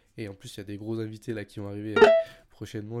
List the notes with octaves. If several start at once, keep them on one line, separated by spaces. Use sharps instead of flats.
A#4
A4
E5